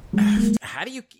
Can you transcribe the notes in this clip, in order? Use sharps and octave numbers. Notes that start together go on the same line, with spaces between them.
F#3 G#3
A#3